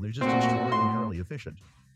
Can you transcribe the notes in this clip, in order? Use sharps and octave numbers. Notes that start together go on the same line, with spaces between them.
A#2 A3 C4 F#4
A2 C6